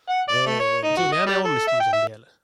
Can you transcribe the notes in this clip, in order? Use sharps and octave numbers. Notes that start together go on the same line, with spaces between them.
F#5
D5
A3
C#5
D#4
F#4
D#5
G3
A4
E5
G5
E5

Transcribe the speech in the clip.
Ei, ei. Sinulla jää ne onnistumiset mieleen.